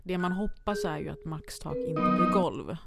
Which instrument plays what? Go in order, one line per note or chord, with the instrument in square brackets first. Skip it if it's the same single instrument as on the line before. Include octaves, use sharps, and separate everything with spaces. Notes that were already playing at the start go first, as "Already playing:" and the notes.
[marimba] F#6
G#4 G6
C4 A#4 B4
[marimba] F#3 B3 [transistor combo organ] D#4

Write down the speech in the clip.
Det man hoppas är ju att maxtak inte blir golv.